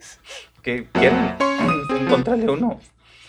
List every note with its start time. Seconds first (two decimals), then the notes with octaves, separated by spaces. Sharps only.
0.95 F2 F#3 A#3 E5 F#5
1.40 C#4 C#5 C6 C#6
1.68 D#6 D#7
1.89 C4 G#4
2.07 F3 B3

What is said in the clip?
que quieran encontrarle uno